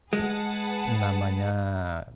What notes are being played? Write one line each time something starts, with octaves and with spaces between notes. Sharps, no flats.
G#3 G#4 B4 F#5 A5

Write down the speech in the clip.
namanya